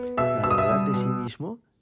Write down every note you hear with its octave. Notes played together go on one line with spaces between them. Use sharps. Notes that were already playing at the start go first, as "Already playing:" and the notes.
Already playing: B3
B2 E5 E6
B2 E6
D#6
E5 E6
G3
B2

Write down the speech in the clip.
la novedad de sí mismo